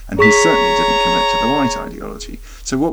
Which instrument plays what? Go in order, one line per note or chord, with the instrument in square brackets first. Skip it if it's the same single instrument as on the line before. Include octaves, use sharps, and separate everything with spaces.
[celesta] G#4 C#6 B6 [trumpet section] C#5 A#5